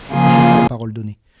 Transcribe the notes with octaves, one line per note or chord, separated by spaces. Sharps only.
C#3 F3 A#3 F4 G#4